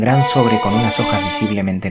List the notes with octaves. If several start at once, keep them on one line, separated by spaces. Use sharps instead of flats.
A#4 B4 F#5 B5
D4 D6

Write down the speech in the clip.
gran sobre con unas hojas visiblemente